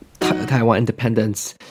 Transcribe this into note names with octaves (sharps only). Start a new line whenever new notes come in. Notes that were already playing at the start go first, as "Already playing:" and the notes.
F#3 D#4 F#4